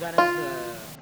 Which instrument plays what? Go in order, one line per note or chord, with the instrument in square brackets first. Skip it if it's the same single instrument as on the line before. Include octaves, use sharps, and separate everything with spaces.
[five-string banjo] F4